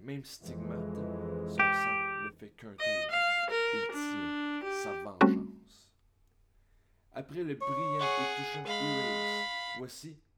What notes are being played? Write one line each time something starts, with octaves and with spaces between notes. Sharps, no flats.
F2 E3 G#3
G4
D#5
F5
A#4
D4
G4
G3 A3 C4 C#4 F#4
C#5
G#4 F#5
G#3 F5 B5